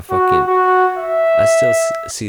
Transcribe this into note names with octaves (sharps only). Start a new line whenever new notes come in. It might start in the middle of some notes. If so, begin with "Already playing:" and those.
F#4
F#4
E5